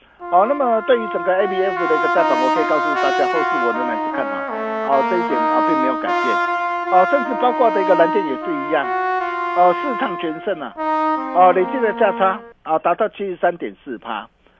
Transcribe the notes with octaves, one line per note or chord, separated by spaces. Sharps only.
F4
F4
F#4
F4
D#4
F4
F#4
F4
D#4
C#4
A3
A#3
D#4
F4
F4
F4
D#4
F4
F#4
F4
D#4
C4
A#3
A#3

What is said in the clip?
哦，那么对于整个 ABF 的一个再版，我可以告诉大家，后市我仍然是看好。哦，这一点啊并没有改变。哦，甚至包括的一个蓝电也是一样。哦，四趟全胜啊，哦，累计的价差啊达到七十三点四趴。